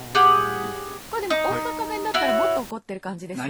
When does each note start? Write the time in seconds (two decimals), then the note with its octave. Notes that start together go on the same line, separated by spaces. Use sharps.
0.15 G4 G#4 F#5 D#6
1.30 D#4
2.14 E4 F#4 C#5